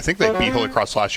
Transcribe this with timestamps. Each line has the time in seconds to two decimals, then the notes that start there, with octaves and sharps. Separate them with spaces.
0.22 A3
0.33 F#3
0.45 C4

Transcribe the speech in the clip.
think they beat Holy Cross last